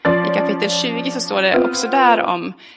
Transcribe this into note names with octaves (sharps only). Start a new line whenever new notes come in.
F3 C#4 D5 C6 A6
B3 C4 F4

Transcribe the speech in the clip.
I kapitel 20 så står det också där om